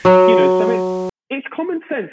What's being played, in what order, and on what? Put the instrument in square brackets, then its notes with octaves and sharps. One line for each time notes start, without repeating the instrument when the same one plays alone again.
[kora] F#3